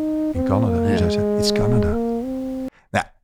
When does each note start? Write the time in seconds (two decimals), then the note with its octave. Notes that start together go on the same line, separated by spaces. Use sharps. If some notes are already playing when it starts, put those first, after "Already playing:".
Already playing: D#4
0.35 C4
0.67 A#3
0.98 G#3
1.93 A#3
2.24 C4